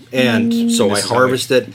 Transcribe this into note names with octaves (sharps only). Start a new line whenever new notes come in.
A#3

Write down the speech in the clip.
And so And I how I harvest it.